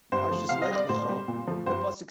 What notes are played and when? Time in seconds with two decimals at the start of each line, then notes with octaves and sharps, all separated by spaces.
0.12 G2 C5
0.31 F3 A3
0.49 C3 F5
0.62 D#5
0.70 G3
0.75 D5
0.89 A2 C5
1.09 G3
1.28 A#2
1.47 F3 A3
1.66 G2 C5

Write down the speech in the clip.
Parshas Lech Lecha, the pasuk